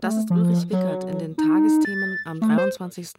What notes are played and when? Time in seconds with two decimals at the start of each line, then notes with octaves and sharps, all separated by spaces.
0.03 A3
0.30 F3
0.73 F#3
1.38 D#4
1.85 A6
2.41 A3
2.58 C5